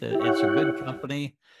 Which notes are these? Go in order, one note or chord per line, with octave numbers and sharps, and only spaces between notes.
E4 G4 C#5 F#5